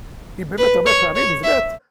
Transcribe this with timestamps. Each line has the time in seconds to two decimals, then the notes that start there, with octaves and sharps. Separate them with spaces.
0.58 B4
0.86 C#5
1.16 C#5
1.44 E5